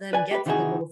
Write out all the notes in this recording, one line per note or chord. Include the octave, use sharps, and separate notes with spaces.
B4 D5 G#5
G4 B4
C3 D#3 E3 D#4 F#4 G#4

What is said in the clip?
them get to the goal